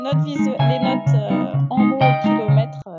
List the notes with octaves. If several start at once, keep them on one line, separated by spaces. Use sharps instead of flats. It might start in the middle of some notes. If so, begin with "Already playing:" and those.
Already playing: D#5
D#3
G#3 D#4
C#3 E5 G#5
G3 B3 D#4
C#3
G3 B3 D#4
C#3
G#3 D#4
C#3 D#5 G5
G#3 D#4
C#3